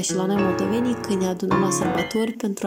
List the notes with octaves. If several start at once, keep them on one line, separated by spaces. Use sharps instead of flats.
E3
F1 A#2 D#4 C#5 E7
C#3 F3 D#4 C6 C#6 A6
G1 B3
B6 C7 F#7 G7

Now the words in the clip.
și la noi moldovenii când ne adunăm la sărbători pentru